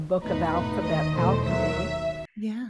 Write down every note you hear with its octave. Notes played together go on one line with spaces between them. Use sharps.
E2 B2 A3 D#4 B4
B2 A3 D#4
D#2 D#3 A3 D#5
E2 B2 F#3 A3 C5
D#2 D#3 F#3 E5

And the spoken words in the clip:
book of alphabet alchemy. Yes.